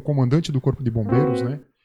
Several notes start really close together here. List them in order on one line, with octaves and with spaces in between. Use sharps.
A#3 C4 F#4 B4